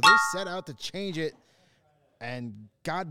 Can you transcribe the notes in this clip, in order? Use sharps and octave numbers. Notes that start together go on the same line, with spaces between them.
A5 C#6 D#6 F6 A#6